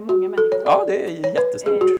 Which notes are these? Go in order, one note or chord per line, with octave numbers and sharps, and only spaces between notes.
F#4
A4
C#5
D5
C#5
B4
G#4
F#4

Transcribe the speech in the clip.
många människor. Ja, det är jättestort. Eh,